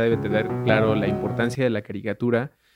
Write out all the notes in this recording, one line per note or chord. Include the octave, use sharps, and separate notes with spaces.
C#2
F#3
B2
C#2 E5
C#2
F#3 D#5
B2